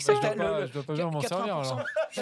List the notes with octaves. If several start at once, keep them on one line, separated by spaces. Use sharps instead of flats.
G#4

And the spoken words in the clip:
Non, mais C'est je dois pas- je dois pas bien m'en servir, 80%.